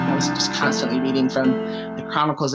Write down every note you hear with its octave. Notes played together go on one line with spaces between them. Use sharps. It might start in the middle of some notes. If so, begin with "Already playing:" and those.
Already playing: C2 C3 F3
D4
A3
A3